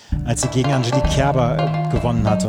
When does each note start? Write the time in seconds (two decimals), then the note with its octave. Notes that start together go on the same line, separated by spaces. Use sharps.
0.12 D3
0.43 E4
0.64 F4
0.73 E4
0.92 D4
1.04 D#3 D#4
1.11 E3
1.19 D#3
1.59 F4
1.67 E4
1.74 F4
1.96 E3 E4
2.19 F#3
2.27 D#4